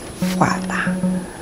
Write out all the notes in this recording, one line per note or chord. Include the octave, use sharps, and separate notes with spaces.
F#3
F#3
F#3